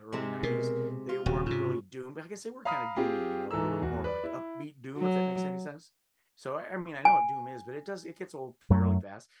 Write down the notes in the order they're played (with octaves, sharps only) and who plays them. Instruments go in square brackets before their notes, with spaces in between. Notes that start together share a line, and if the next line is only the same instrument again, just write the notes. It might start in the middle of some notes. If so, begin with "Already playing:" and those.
[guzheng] C3 G#3 C4
[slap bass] B2 [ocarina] A#4
[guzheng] F4 [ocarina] G4
[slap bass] D#1 [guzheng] C#3 [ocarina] F#4
[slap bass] G#2 C3 [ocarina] F4
[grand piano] F5 A#5 B5 D#6 F6
C4 F4 G4 G#4
G#2 E3 A4 A#5 E6
E2 F#4
B4 D5
E4
[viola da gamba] F#3
[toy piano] G#5
[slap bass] F#2 F#3 A3